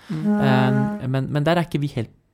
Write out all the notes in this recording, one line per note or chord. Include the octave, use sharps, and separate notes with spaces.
G#3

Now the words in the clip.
Mm. Men, men, der er ikke vi helt